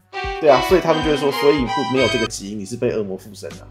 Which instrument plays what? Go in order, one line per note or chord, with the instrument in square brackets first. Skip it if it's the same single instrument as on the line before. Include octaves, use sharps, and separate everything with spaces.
[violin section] F#4 G4
E4 F#4 D5 B5
B3 C4 G6
G#4 A#4 C6
G5 B5
E4 D#6 G6 C#7